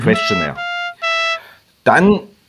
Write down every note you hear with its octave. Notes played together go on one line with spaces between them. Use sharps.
E5
F5
E5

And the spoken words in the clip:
Questionnaire. Dann